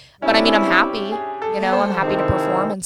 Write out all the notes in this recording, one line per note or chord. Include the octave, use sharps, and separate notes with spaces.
G3 C4 C#4 E4
D4
C#4
G4
G#4
A4
C5
C3 D#3 G#3 C4 E4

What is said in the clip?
but I mean I'm happy. You know, I'm happy to perform and